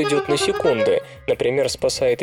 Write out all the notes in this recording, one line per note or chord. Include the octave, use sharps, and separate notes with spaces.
G#4
G4
F4
G4
G#4
A#4
C#5